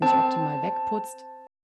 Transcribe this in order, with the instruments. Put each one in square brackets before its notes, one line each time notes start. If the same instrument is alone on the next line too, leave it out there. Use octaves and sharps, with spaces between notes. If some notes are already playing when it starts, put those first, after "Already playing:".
[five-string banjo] C4 [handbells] A5